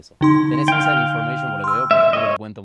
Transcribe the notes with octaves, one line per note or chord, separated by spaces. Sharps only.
D3 D#4 C6
F5 G5
C6 E6
E5
C#5 D#5